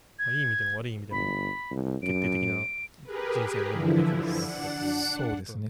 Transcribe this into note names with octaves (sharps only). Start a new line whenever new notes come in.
G#6
G1 B5
C2
F#2 D7
G4 G#4 A#4 B4
D3 E3 F3 E4
D4 F#5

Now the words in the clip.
まあ、いい意味でも悪い意味でも決定的な人生の上での出来事になってたという、ね、そうですね。